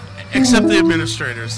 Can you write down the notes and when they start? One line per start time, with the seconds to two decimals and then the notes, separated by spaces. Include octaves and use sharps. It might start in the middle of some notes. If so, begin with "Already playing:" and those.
0.35 C4
0.44 B3
0.54 G#3
0.64 E4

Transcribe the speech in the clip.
Except the administrators.